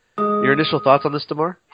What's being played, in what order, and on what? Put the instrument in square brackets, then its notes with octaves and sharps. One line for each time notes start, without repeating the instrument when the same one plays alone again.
[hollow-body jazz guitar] G#3 [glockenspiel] D#6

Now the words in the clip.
Your initial thoughts on this, Demar?